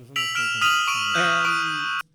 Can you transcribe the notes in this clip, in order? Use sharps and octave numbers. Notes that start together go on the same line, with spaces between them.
E6 B6 D7 F7 F#7
F6 D7 E7
D#6 F6 B6 D#7 F7 F#7
C#6 D7 D#7
F#6 G6 D#7
C#6 D#6 D7